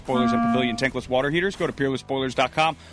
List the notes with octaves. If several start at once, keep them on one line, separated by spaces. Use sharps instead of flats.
A#3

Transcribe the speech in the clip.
Boilers and Pavilion Tankless Water Heaters. Go to peerlessboilers.com